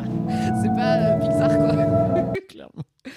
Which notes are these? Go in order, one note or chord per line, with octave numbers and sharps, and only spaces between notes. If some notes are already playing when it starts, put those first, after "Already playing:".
Already playing: B1 A3 E4
E3
A2 F#5
B1
A3
E1 E5
E1 E5
D3 E5
D2
E1
E1
B1
C4